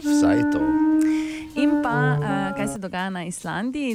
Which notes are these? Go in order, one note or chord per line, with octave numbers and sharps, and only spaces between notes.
D4
D#4
D4
D3
C#4
C#3